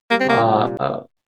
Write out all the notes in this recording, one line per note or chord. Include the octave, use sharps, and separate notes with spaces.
G3 A#3
C4
C3 A#3
A#2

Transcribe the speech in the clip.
Uh,